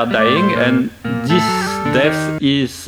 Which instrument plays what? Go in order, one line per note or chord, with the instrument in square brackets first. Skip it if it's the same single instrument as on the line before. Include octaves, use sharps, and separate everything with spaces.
[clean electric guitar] G3
[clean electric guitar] A2 A3 [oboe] D5
[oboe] C5
[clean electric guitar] A#2 A#3
A#2 A#3
[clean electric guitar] A2 A3 [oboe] A4
[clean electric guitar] F#3
[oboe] G4
[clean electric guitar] G3 [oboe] A4
[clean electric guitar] D3 D4
[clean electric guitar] D#3 D#4 [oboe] G4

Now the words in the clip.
are dying, and this death is